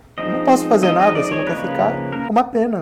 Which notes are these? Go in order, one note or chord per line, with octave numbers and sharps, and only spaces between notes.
F3 G#3 C4 D#4 D#5
F3 G#3 C4 D#4 D#5
D#5
D5
C#5
C#3 F3 A#3 B4
A#3 A#4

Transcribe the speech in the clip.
Não posso fazer nada. Se não quer ficar, é uma pena.